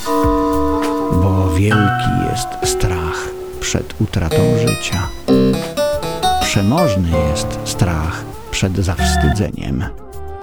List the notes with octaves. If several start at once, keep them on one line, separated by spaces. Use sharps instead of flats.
D4 A#4 E5 B5 C6 D#6
B2 F#4 E6 F#6 G6
A#3 C4 F#4
D#3
D#5
B5
C2
E3
D4
E3
F#4
D#4
D5
A2 D3 C5
D2 F#3 F5 A6